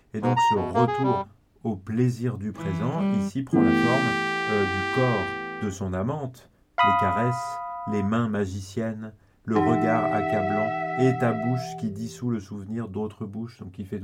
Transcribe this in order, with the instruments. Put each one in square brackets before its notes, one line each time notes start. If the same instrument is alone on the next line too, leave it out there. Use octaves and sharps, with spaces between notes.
[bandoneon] G#2
A#5
B2
A#3
G#4
G3
[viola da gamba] E3
G3
[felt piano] E3 A3 B3 [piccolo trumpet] G4
[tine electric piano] F5 B5 D#6
[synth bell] E3 G4 [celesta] D#4 [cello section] E5 [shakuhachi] F#5